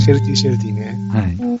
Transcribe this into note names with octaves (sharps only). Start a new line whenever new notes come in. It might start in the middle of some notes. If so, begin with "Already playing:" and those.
Already playing: A2 G3